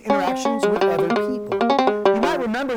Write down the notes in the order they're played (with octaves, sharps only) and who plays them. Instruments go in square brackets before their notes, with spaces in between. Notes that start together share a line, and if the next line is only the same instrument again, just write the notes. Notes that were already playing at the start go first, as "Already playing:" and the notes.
[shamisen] C#4
C4
C#4
G#3
F3
G3
G3
A#3
G#3
G3
A#3
C#4
C4
G#3
G3
F3